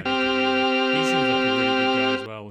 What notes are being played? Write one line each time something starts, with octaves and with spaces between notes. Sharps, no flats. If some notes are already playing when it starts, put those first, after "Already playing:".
C4 G4 F6